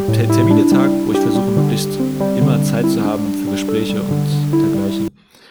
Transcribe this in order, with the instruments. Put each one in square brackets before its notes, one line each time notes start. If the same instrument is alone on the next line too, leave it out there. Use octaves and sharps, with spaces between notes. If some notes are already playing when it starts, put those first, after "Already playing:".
Already playing: [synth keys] G3 G4
A2
E4
D4
G3
G3
G4
G3
D3
D3
C4
G3
D3
D3
E4
D4
G3
G3
A4
G3
D3
D3
E4
G3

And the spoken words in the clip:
einen Terminetag, wo ich versuche, möglichst immer Zeit zu haben für Gespräche und dergleichen.